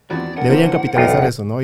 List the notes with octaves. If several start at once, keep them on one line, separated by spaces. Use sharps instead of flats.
E2 C4 F4 F#4 D5
D4 A#4 F#5
E3 A#3 C4
B1 E2 F4 A4 G5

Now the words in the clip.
deberían capitalizar eso, ¿no?